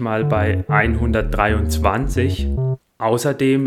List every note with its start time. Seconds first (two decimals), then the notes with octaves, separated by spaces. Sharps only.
0.22 D3
0.36 F#2
0.69 D3
0.85 D2
1.00 D2
1.20 D#1
1.49 D#2
2.03 F#1
2.15 F#2
2.38 C#2
2.57 C3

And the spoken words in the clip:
mal bei 123. Außerdem